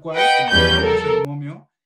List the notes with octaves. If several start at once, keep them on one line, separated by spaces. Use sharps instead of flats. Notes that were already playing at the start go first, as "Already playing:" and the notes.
B4 D#5 F#5 G5
E2 F3 G3 C#4 B4 G6
A4 A#4